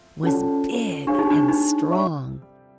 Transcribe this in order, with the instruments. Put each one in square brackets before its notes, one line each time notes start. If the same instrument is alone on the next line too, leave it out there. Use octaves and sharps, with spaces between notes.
[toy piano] C#4 [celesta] F4 A4 C#5 F#5 A5
[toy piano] D4 [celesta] G#4 C#5 F5 G#5 C#6
[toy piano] D#4
D4
D#4
[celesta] C#5 E5 A5 C#6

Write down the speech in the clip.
was big and strong.